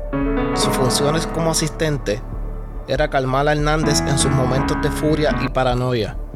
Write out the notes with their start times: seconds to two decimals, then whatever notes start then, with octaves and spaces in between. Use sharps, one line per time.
0.13 C#3 C#4
0.26 A3
0.37 B2 B3
0.53 F#3
0.62 G#2 G#3
0.87 A2 A3
3.83 E2 E3
4.20 D2 D3
4.57 C#2 C#3
5.30 B2